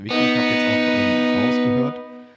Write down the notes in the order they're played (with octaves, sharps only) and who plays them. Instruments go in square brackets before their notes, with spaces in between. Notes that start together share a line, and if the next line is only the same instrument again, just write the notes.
[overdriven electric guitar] B3 [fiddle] D#4 B4